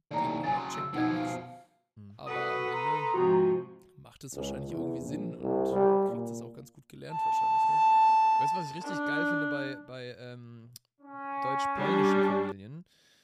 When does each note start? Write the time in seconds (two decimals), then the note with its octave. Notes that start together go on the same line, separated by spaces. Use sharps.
0.11 D#2 A2 D5 A#5
0.44 C#3 F#3 G#5 A6
0.55 C6
0.74 E6
0.94 B2 F3 D#4 F#5 G#6
1.16 F5
2.26 F#4 A4 B4 D#6
2.73 A#5 C6
3.14 G#2 C3 F3 F#4
4.34 C#2
4.69 E2
5.00 A#1
5.37 C2
5.72 G3
6.08 A#2
7.12 A5
8.83 D4
11.01 C#4
11.75 G3 D4